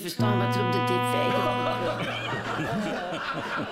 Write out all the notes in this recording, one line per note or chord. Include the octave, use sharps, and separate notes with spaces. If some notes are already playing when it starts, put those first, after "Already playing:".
A#2 B3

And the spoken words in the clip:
verstaan wat er op de tv gaat.